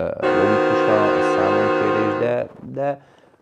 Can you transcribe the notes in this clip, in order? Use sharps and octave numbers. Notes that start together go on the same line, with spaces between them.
D#3 B3 F4 F#4 C5